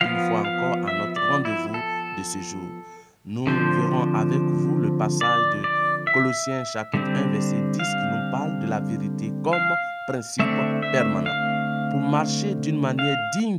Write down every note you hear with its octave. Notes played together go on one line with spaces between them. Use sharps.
F3 B3 F5
F5
E5
D5
E4
A4
D3 F3 C4 C5
D5
D5
E5
D3 G3 C4
F5
F5
D3 A3 C4 E5
E5
F5
F5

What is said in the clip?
une fois encore à notre rendez-vous de ce jour. Nous verrons avec vous le passage de Colossiens chapitre 1 verset 10 qui nous parle de la vérité comme principe permanent. Pour marcher d'une manière digne